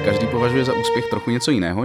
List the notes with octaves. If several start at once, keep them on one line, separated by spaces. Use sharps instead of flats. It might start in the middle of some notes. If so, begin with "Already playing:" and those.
Already playing: F2 D3 A#3 C5
A#4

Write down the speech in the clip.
každý považuje za úspěch trochu něco jiného.